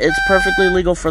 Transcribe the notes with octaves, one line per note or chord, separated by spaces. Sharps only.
G5